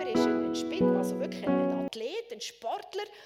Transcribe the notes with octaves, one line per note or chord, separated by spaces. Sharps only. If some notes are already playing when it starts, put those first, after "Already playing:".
Already playing: F#4
B3 E4 G#4 B4
F#3 B3 G#4 B4
F#3 B3 C#4 F#4